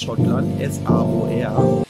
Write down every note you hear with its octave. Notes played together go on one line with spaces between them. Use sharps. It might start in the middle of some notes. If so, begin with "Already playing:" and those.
Already playing: G1 G2 A#3
G1 G2 F3 A#3
G1 G2 F3 A#3
G1 F3 A#3 G4 C5